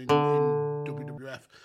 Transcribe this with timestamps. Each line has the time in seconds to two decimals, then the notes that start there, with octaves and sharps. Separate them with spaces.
0.09 D3